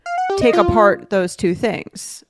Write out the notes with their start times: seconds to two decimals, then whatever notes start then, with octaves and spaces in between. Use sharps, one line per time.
0.06 F5
0.18 F#5
0.30 G4
0.41 D#5
0.53 F4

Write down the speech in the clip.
take apart those two things.